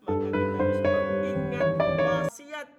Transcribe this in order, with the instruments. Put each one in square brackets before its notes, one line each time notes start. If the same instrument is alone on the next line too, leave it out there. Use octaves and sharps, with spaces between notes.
[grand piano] G2 [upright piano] A4
[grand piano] G2 [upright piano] B4
[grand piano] G2 [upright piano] C5
[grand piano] G2 [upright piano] C#5
[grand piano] G3
G#1
[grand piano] E3 [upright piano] C#5
[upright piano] D5
[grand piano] G#1
[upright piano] C#5
[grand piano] E3